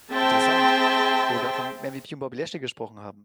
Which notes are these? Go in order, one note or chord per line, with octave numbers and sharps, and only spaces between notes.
C4 G#4 E5 G5 A5 C6